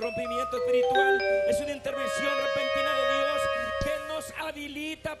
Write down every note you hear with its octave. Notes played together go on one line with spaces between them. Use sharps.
E5
D#6
B4
G5
G4
D5
C#5 D#5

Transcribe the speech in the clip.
rompimiento espiritual es una intervención repentina de Dios que nos habilita